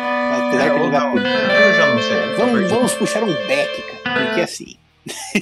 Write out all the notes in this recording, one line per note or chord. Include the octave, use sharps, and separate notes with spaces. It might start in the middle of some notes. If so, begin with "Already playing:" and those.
Already playing: B3 D5
B4
B3 C5
A3
G3
D5
A3
D5
C5
D5
C5
D5
C5
D5
C5
D5
C5
D5
C5
D5
C5
D5
C5
B3
A3 B4